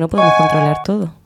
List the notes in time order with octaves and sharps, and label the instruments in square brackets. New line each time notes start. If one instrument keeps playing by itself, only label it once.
[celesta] D#5 [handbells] F#5 C#6 [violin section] G#5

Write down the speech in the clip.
no podemos controlar todo